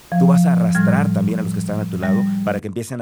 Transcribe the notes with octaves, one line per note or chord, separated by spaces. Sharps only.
F3
A2 G3 F6 G#6
G3